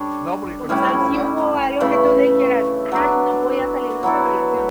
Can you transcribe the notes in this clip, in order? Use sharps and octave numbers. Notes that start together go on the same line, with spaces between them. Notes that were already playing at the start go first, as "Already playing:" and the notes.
Already playing: G3 D4 A4 C#5
A2 G3 C#4 E4
C#3 E3 A3
F#3 B3 D4
F#3 B3 E4 A4